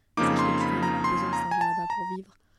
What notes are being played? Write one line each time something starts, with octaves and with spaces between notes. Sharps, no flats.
F2 C#3 F3 A#3 D#4 D6
C6
B5
A#5
C6
A#5
G#5
A5
A#5